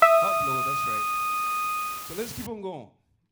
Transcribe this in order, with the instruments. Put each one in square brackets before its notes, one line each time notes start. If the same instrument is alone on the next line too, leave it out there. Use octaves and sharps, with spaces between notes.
[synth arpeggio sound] E5 [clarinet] D#6